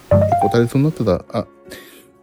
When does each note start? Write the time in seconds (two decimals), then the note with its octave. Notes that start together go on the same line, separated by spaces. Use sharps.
0.11 G2 D3 F3 G#3 D5
0.21 D#5
0.32 F5
0.42 G5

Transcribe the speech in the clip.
へこたれそうになったら、あ、